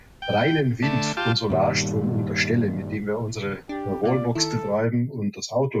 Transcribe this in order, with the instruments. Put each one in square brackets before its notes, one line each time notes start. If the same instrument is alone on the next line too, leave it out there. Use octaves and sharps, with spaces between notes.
[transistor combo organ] G5
D3 A3
F4 G4 A5
[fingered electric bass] G2 A#2 D#3 G3
[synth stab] D4 [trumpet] G4
[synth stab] A#2 A#3 F4 [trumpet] D5
[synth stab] D#3 E4 [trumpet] A4